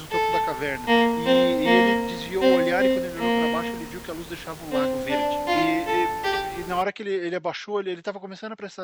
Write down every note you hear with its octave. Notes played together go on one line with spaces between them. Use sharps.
A4
A#3
C4
A#3
C4
C4
A#3
C4
D4
F4
A4
G4